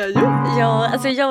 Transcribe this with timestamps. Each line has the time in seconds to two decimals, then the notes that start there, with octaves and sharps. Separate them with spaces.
0.15 C#3 A#3 B3 C#4 G#4 C6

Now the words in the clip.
har gjort. Ja, alltså jag